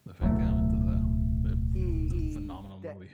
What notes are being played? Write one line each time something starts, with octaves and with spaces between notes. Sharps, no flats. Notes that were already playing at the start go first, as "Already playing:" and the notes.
D1 B1 F#3 A3